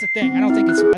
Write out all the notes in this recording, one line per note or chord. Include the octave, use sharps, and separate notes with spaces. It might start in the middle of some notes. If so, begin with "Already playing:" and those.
Already playing: C7
C4
E4
F#6
G#4